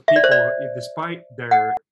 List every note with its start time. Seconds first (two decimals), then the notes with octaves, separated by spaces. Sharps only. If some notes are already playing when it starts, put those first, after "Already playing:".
0.08 E5
0.16 D5
0.24 C5
0.31 D5
1.51 F#5